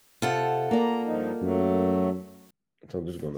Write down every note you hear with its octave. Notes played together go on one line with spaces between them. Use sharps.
C3 F4 A4 F#5
A#3 D5 A#5
G2 F3 D#4
F#2 F#3 A3